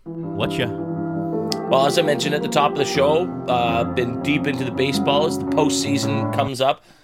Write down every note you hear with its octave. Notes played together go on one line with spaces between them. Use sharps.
E3
G2
G2
G2
E3
G2
G2
A3
G4
F3
G4
A#3
F3
A#3
G4
G4
F2
C3
C3
F2
F2
F2
C3
F2
F#2
F#2
C#3
F#3
C#3
F#2
F#2
F#2
A2
A2
D4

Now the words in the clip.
what's ya? Well, as I mentioned at the top of the show, uh, been deep into the baseball as the postseason comes up.